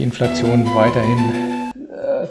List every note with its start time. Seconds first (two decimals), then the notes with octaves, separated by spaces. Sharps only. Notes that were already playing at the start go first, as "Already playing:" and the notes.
0.23 E2 E5
0.39 B2
0.44 F5
0.55 F4
0.66 B3 B5
0.86 E2 C6
1.02 B2 B5
1.17 F4 A5
1.33 B3 A5
1.49 A5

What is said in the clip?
Inflation weiterhin äh,